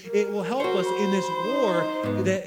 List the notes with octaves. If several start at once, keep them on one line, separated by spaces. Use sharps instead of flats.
A#4
F#4 A#4 C5 C#5
B5
D#4
G#2 B3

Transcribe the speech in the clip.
it will help us in this war that